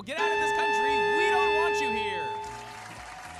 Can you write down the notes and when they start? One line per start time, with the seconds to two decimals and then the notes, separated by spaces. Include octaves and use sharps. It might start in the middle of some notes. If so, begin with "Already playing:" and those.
0.18 G#4 A5